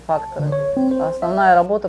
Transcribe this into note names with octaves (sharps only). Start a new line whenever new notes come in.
A5
D3
C#5
C4
C5
E5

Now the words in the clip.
факторы. А основная работа